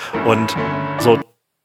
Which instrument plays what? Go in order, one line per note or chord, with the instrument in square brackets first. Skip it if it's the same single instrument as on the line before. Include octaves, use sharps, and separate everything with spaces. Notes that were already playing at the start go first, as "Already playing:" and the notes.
[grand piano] A1 G2 E3 A3 C#4 A#4
G2 D3 A3 C#4
C#3 E3 D5